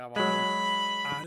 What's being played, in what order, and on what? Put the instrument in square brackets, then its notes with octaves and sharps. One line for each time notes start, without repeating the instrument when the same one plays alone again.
[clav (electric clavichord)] F#3 G#3 [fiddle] B5